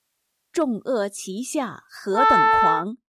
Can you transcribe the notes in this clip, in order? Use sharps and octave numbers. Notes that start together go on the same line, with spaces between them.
A4